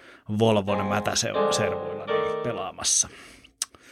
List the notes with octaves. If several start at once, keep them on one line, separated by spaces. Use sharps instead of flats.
G#2 C4
F2 D3 G3 G#3 C4
D#3 A3 A4 A#4 D5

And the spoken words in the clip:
Volvon mätäservuilla niin pelaamassa.